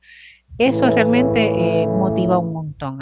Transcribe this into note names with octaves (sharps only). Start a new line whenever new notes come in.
A2 C#3 E3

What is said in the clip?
eso realmente eh, motiva un montón.